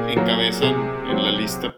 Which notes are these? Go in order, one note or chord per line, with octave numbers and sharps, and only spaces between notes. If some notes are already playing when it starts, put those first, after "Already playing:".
Already playing: A#2 A#3 G#4
F#3 A#3
C3 G#4
F#3 C4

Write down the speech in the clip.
encabezan en la lista